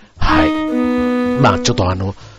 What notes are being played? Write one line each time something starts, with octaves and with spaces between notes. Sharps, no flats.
D#4
B3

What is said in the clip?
はい。まあ、ちょっとあの、